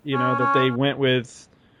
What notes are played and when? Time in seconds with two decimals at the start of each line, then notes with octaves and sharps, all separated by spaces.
0.13 C#4
0.39 C#4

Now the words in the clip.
You know that they went with,